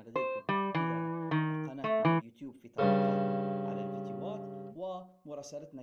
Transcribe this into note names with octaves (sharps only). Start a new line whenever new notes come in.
C5
G3
E3
D#3
A3
E3
G2 C#3